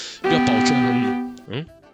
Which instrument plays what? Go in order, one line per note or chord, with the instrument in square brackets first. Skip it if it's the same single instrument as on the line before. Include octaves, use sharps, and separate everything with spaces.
[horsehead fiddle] B3 G4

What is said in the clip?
要保证，嗯嗯，